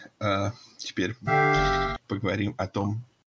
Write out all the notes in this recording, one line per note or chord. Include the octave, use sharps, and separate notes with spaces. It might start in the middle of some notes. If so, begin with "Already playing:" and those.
D3 G4 E5 F5
F#1